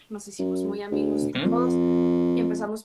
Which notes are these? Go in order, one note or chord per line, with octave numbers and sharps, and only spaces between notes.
F#2
D2
F2